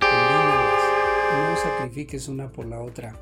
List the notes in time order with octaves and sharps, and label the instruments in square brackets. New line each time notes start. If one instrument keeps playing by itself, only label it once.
[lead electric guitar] G4 [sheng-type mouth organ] G#4 C5 D5